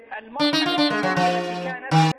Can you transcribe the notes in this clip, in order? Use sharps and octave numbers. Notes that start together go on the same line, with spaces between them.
D4
D#4
F4
D4
G#3
F#3
F3
D#3